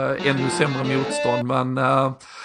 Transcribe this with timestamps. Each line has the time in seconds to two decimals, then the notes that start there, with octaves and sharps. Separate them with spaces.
0.20 F#3
0.37 A2 F3
0.65 C#3
0.85 A3 C#4
1.09 D4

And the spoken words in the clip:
ännu sämre motstånd men eh,